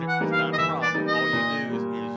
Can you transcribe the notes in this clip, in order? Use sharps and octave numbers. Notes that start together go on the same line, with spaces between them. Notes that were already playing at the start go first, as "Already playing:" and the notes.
Already playing: E3
F#5
G3 A#3 D#4
F5
D#5
E3 E5
D5
G3 A#3 D#4
D#5
A#2
G3 A#3